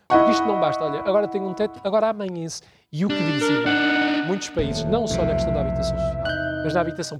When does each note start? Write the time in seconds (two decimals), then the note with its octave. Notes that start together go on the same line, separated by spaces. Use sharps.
0.10 E4 D#5 F#5 C#6
3.10 G3 D4
3.41 A#4
3.66 D4 D#4 F#5
4.58 D#1 F2 A3
5.10 B1 E2 C3 F3 E5
6.25 D#4 F#6 G6